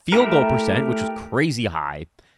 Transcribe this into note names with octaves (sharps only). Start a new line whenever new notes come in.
A3 E4 G4 A#4